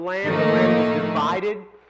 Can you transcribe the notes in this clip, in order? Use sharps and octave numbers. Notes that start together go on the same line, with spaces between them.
A2 D#3 F3 A3 A#3 D#4